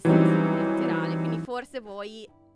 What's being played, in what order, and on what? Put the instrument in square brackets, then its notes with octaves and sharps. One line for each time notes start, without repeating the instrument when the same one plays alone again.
[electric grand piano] E3 F#3 G3 C4 C#4 D#4